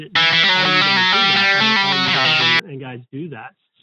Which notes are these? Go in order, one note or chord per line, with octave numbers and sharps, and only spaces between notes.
E3
E3
G3
F#3
F#3
G3
F#3
G3
G3
A3
G3
F#3
F#3
C3
D#3
E3